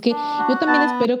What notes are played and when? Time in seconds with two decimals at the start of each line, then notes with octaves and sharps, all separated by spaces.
0.10 D4
0.39 F#4
0.67 B3 A5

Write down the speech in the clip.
que yo también espero